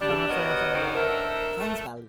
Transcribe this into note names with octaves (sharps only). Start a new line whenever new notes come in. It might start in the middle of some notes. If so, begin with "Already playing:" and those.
G3 D4
B3 F#4 A#4 C#5 D#5
F#2 D3 D#3 C5
D4 E4 A4 A#4
A3